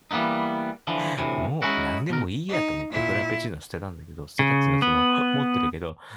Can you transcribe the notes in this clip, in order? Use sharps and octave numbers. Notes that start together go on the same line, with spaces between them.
E3 G3 A#3 B3 D#4
D3 E3 F3
D2 A2 C3 E3
G#3 C#4 D#4 E4 F#4
B2 A#4
D#4
A#2 E4
C#3
B3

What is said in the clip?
もう何でもいいやと思ってフラペチーノ捨てたんだけど、捨てたっていうのはその、持ってるけど、